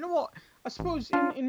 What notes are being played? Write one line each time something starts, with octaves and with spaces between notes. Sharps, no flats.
A1
D4 F4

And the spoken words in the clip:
know what? I suppose in, in